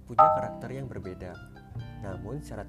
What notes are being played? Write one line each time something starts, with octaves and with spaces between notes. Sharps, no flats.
D#5 G5 A5 D#6 E6